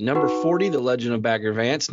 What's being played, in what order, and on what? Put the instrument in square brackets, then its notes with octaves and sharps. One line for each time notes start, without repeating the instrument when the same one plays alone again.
[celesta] D#4 F#4 B4 F#5 C#6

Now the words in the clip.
Number 40, The Legend of Bagger Vance.